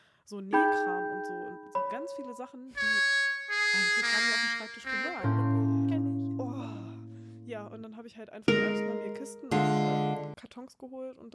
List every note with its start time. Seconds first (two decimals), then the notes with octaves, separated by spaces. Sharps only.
0.53 D#4 G#4 G5 B5 G6
1.75 C#5 B5
2.77 C#5
3.50 G#4
4.03 A#3
4.85 C4
5.23 A2 A#3 C#4 C6 G6
8.48 G#3 A#4
9.51 D3 G#3 F4